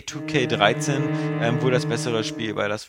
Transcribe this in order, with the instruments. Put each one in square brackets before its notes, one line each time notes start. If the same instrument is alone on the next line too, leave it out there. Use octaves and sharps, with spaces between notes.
[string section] D3 D#3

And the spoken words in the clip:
2K13 ähm, wohl das bessere Spiel, weil das